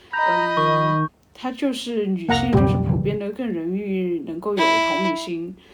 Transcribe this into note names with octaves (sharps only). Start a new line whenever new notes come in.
D#5 A#5 B5 G6
D#3 C#6
F1 C2 A#3 F#5 A#5
B1 F2 A2 C#3 G3 G4
A1 C#3 E3
E4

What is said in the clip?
嗯，它就是女性就是普遍的更容易能够有同理心，